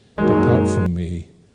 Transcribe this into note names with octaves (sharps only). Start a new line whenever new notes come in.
F#2 D#3 F#3 G#3 A#3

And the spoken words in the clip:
Depart from me.